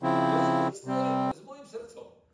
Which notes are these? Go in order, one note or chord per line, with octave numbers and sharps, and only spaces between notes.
C#3 F3 C4 E4
C3 G3 C4